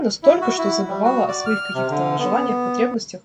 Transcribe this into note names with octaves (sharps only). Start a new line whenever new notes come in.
E4
F#4
E4
G3
F#4
D5
F6
C3
D3
B3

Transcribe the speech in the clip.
настолько, что забывала о своих каких-то желаниях, потребностях